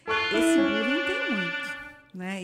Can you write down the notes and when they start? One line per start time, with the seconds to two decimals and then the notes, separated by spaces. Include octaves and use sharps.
0.07 F4 A4 C#6 F#6
0.34 D4 E4
0.58 C#4